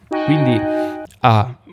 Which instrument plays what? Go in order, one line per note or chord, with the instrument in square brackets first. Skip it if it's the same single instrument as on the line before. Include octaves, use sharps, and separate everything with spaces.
[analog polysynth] D#4 F#4 D#5 G5 G#5 F#6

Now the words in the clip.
Quindi ha